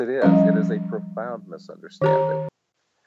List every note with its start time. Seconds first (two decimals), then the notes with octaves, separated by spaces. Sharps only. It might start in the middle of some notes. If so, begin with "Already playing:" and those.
0.22 F3 G3 C#4 D#5
2.02 D#3 G4 A#5